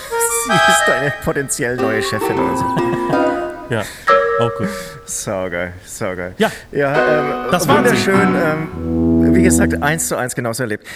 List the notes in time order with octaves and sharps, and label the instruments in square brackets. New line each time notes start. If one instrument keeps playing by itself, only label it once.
[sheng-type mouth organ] A#4
D6
E5 G5 G#5 D#6 G6
D#5
[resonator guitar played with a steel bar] C4 G4
[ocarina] C#6
[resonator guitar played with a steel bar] F#3 G4 A4 [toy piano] E4 [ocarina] A#4
[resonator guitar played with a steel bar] A#2 [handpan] C4 [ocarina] B5
[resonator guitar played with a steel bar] A#3 [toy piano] F4 [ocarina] B5
[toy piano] C#4 [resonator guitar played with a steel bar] D#4 D#5 F5 [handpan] F4 B4
[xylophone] A#4 C#5 D6 E6 G#6 A#6
[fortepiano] B3 F#4 B4 C5 D#5 F#5
D6
C2 B2 A3
F#2 B2 D3 E6
[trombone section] E2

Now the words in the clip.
sie ist deine potenziell neue Chefin oder so. Ja, auch gut. Saugeil, saugeil. Ja. Ja, ähm, Das wunderschön. Ähm, wie gesagt, eins zu eins genauso erlebt.